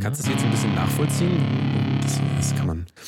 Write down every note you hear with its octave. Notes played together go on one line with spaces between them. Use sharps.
G#2 C#3